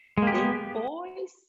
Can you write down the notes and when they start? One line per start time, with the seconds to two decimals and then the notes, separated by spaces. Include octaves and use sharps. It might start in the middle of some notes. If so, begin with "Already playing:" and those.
0.18 G#3
0.22 A#3
0.27 G4
0.32 B3